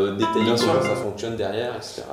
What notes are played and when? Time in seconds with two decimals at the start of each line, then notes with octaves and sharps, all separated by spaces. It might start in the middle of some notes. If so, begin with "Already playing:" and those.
0.22 E4
0.41 F5
0.61 F4
0.72 C3
0.85 F5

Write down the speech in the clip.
détailler comment ça fonctionne derrière, etc.